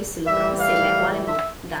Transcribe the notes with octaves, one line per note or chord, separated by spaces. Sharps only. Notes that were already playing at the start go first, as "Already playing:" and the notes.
A2 E3 G3 E5
F5
E5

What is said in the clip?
ensino para você, né? O alemão da